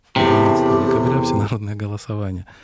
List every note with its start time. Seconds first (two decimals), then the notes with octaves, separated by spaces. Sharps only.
0.16 E2 A2 C3 G4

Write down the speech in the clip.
до 12 декабря всенародное голосование.